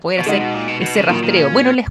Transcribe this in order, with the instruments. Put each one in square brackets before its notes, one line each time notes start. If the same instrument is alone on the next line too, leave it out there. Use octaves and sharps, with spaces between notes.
[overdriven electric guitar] B2
[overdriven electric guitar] C#3 [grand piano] G#3 D#4 F#4
[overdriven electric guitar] B2
A#2
B2
B2
C#3
[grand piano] A#2 F#3 A#3 F4 [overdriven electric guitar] D#3
[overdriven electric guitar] D#3
C#4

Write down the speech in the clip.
poder hacer ese rastreo. Bueno, les